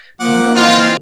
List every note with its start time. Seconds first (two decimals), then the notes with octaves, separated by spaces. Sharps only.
0.20 F3 A#3 F#5 D6
0.55 E3 C4 D#4 F4